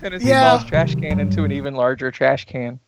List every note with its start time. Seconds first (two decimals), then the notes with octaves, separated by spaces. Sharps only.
0.24 A#2
0.74 C3 D#3 F#3
1.10 G2 F#3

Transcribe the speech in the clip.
Tennessee Yeah. Vols trash can into an even larger trash can.